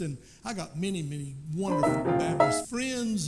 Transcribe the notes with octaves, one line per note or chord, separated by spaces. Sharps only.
D4 C5 B5
D#2 C3 D#4 A#4 E5
D#1 A1 F3 F4 F5 G5
D#4 G#4 E5 F5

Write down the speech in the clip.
And I got many, many wonderful Baptist friends.